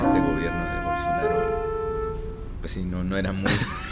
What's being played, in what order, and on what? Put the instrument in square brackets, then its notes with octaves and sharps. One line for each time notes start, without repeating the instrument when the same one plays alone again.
[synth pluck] C#4 [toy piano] D#4 C#5 F5 [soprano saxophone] F4
[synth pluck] G#4 [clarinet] A4